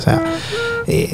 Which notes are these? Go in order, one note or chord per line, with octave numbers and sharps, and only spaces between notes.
E4
G#4
A#4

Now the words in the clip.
sea, eh,